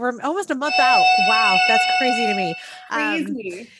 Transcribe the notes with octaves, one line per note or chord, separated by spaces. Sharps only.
F#5 E7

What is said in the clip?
We're almost a month out. Wow, that's crazy to me. Um, Crazy.